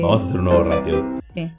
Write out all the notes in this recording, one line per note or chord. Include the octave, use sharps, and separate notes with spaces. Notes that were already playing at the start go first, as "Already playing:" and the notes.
Already playing: E3 G3
C4
C2 A4 C5
B4 D5
C4 G4 B4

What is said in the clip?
Vamos a hacer un nuevo ratio. Sí.